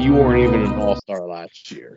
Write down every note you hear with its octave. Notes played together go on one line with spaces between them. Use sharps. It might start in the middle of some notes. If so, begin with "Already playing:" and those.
Already playing: C#2 B2 A#3 D#4 G4
B4 D#5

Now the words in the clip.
You weren't even an All Star last year.